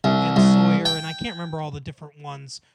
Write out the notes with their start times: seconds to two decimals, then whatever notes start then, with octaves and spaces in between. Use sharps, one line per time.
0.04 C2
0.36 C2
0.85 G5